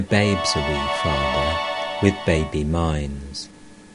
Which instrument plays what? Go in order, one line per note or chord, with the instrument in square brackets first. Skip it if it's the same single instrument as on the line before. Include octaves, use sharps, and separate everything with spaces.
[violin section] D5 E5 F#5 A5 A#5 C#6